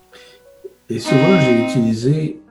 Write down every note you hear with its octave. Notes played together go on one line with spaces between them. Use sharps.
C4 D#4